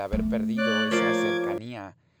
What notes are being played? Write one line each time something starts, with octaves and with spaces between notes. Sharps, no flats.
A3
C#5 D5 F#6
F3 A#3 D5 D6 G#6